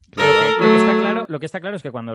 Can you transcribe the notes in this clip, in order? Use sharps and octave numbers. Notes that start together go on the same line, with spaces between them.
A4 A#4
F#3 A3